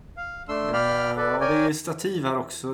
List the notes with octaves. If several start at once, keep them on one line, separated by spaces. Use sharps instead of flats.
F5
A3 D4 C6 E6
D5 F5 G5 B5 F6
A4 B4 D5
A#4 C#5 D5 G5 G#5